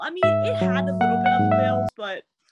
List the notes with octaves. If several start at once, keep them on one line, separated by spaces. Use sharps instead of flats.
G#2 E5
F#3
A#3 F#5
F#5
G#2
E5